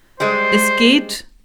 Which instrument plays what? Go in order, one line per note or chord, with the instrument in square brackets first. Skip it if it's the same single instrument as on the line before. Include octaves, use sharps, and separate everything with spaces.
[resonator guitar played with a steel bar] G3 G#3 [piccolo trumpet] C5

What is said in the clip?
Es geht